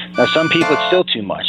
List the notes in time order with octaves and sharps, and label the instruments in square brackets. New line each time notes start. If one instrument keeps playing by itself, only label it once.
[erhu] D6 [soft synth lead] F#6
[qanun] A3 C5 D5 [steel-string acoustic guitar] F5